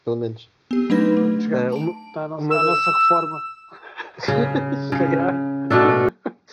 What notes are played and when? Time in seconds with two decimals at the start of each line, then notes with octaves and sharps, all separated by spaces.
0.71 B3 G4
0.90 F#3 A3 D4 D#4 B4 A#6
1.17 A3
1.72 A5 D7
2.50 E6
4.28 C#3
4.92 C#3
5.70 B2 A3 D4 A4